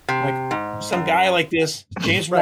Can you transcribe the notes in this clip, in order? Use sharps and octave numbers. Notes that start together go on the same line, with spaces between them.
C3
G#2
F#2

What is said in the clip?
Like some guy like this, James Right.